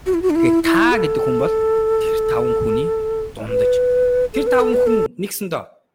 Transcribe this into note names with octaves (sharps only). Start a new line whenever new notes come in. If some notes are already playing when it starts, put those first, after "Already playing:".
F#4
E4
F#4
D4
E4
E4
A4
B4
A4
B4
A4
B4
A4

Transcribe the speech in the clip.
Тэгээ та гэдэг хүн бол тэр 5 хүний дундаж. Тэр 5 хүн нэгсэндээ